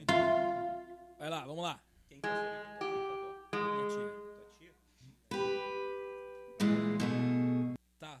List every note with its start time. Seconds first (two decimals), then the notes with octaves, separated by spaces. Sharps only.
0.09 F4
2.24 G#3
2.81 G4
3.53 G#3
5.31 G4 B4
6.60 A#2 E3 G#3
7.00 B2 A3 G#4